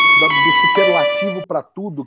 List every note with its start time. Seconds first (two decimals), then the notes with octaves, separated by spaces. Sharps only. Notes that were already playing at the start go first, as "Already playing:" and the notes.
Already playing: C#6
0.32 B5
0.77 D5